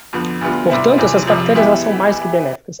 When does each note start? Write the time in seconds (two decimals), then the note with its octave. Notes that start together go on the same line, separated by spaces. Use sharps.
0.13 F2 D3 F3 B3
0.41 D2 D3 G3 B3 F4
0.70 C3 G3 C4 E4
0.98 F2 C3 E3
1.27 F2 C3 F3
1.55 E3 B3 E4 G4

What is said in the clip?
Portanto, essas bactérias elas são mais que benéficas.